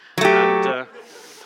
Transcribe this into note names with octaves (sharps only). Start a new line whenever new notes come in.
F#3 A3 G4